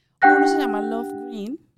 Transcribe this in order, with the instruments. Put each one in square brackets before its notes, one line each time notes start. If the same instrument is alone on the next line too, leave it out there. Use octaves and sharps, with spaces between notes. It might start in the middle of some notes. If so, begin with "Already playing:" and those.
[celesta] D4 G4 F#5 G5 F#6 A#6